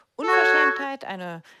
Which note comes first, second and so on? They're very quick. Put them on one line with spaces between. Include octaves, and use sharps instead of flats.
A4 F#4 C#5